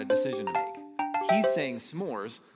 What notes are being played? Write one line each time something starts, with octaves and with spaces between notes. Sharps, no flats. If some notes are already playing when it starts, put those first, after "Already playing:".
Already playing: C4
D4 C5
G4
A#5
G4 F5 A5
D4
D4 G5 A#5
F5 A5
G4
E5 G5
G4 C5 E5